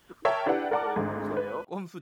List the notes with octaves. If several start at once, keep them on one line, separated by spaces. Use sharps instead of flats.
A#4 C#5 E5 G5 A5
D4 E4 G4 B4 F#5
A#4 D5 F#5 A5 D6
G#1 D2 G#2
B4